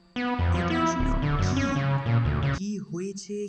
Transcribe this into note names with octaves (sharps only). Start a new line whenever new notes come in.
B3
F2
F3
E4
D1
D3
F#2
C#4
C#3
A#2
D2
C#3